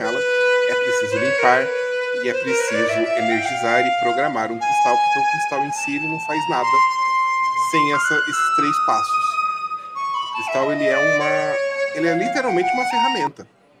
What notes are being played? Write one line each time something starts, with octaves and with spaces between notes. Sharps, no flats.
B4
C5
C#5
A#4
B4
C5
A#4
B4
C#5
D5
E5
E5
F5
G5
F5
G#5
A5
A5
A#5
C6
C6
F6
F#6
E6
D#6
C#6
B5
A5
E5
D#5
D#5
D5
C#5
F5
F5
G5
F#5
F#5
A#5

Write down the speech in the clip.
ela. É preciso limpar e é preciso energizar e programar um cristal, porque o cristal em si ele não faz nada sem essa, esses três passos. O cristal ele é uma, ele é literalmente uma ferramenta,